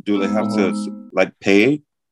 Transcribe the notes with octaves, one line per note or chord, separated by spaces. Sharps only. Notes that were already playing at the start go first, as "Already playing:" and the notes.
G#3 A#3 B3 D#4 C5 E6